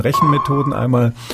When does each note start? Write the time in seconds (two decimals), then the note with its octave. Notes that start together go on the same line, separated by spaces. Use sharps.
0.14 C#6
0.21 C6
0.29 D6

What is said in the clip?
Rechenmethoden, einmal